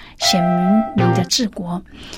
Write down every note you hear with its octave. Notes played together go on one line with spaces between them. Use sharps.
E5 F5 G5 B6 G7
A#2 F3 C4 G4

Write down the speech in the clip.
显明明的治国。